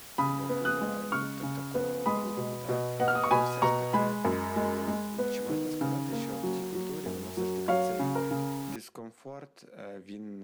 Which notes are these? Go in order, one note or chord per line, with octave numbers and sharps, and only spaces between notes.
C#3 B5 D#6
B3
D#6 F#6
G#3
C#3 C#6 F6
C#3
B3
G#3 B5 D#6
B2
B2
B3 D#5 F#5
F6
D#6
C#6
B2 G#5 B5
B2 A#5 C#6
G#3 G#5 B5
F#2
G#3
G#3
B3
D#3
C#3
A#3
F#3
F#3
F#2
F#3
F#3 C#5 F5
C#3
A#4
C#3